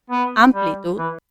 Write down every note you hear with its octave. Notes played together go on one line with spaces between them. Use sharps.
B3
G3
E3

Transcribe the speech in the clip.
amplitud,